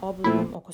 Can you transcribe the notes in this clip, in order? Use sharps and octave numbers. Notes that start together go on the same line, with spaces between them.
A#2 F3 A3 C4 E4